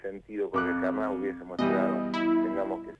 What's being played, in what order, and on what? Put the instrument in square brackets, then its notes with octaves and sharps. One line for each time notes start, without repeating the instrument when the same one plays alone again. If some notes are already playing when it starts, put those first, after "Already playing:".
[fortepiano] F2 D6 F#6
[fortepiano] B2 E3 G3 [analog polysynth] D#5
[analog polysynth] E4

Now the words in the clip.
sentido, porque jamás hubiésemos esperado que tengamos que